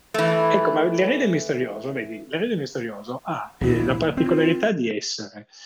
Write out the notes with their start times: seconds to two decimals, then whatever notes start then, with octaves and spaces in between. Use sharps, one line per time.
0.14 E3 A3
3.61 A#1 D#2 E4
4.17 C4 F4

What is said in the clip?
Ecco, ma l'erede misterioso, vedi, l'erede misterioso ha eh, la particolarità di essere